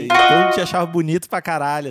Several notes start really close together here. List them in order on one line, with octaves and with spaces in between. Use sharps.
F4 F#4 D#5